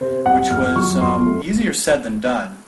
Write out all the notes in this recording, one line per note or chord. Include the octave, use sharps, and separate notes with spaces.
C3 C5
C2 F#5
F2 F6
F#3 C#6
F2 C6
A3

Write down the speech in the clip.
which was um, easier said than done.